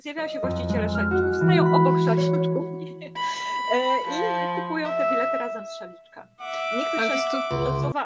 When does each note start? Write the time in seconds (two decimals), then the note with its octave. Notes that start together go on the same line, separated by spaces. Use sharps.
0.18 D#5
0.43 F2
0.69 G#3
0.95 F6
1.11 F#4
1.41 E3
1.66 B5
2.17 C#5
3.16 B5
4.08 F3
4.85 E5
6.40 E5 F#5 D6
7.51 C#2